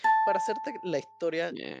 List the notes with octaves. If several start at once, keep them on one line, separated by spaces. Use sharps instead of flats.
A5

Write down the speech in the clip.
Para hacerte la historia Yeah.